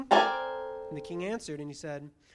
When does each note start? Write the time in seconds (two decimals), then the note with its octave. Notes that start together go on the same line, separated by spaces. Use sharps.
0.11 C4 A4 A#4 D5 G#5